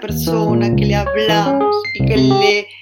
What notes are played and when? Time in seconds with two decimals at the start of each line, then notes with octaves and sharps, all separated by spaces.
0.09 D#2
0.27 E3
0.49 A#2
0.72 C#2
1.06 C#5
1.28 E3
1.46 C#4
1.61 G#4
1.85 C7
2.00 C2
2.15 C3
2.31 G4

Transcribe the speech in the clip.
persona que le hablamos y que le